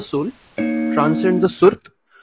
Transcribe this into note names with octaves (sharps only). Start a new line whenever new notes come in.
A#3 D#4 C#5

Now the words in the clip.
soul, transcend the surat.